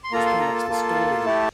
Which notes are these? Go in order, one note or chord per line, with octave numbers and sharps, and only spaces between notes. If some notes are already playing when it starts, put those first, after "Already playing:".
C6
A#3 F4 A4 A#5
C6
A#5
A5
A#3 F4 A4
A3 E4 G4